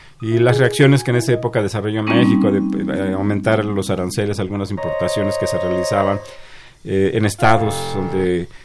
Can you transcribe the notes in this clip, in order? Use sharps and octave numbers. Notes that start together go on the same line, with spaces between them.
D#6
E4
G#4
F#4
G#5
E4
D#5
G3 A3 A#3 C4 C#4 D#4
C5 C#5 D#5 A#5
F4
F1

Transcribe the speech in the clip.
y las reacciones que en esa época desarrolló México de eh, aumentar los aranceles algunas importaciones que se realizaban eh, en estados donde